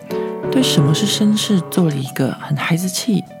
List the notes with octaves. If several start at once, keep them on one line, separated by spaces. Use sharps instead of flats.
F#3 A3
D3 F#3
B2 D3
A2 C#3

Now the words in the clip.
对什么是绅士做了一个很孩子气